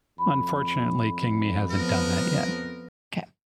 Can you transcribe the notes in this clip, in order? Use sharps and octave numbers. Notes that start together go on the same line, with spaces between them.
F2 B5
F3 B3 A#4